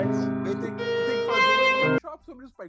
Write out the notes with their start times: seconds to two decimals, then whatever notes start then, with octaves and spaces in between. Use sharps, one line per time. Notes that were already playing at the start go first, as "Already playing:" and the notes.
Already playing: G#2 C3
0.79 A#4
1.30 C5
1.82 C3 D#3